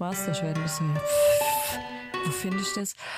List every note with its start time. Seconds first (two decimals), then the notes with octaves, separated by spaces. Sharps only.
0.12 G3
0.55 D#3
0.95 D5
1.41 A5
1.72 B3
2.14 F#4
2.51 G4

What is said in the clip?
Masterschwert. Und ich so, ja, pff, wo finde ich das?